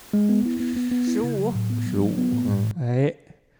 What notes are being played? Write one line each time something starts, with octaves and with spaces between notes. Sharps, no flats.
G#3
B3
E4
B3
B3
B3
E4
C#3
F#3
A2
B3
F#3
F#3
B3
A2
A2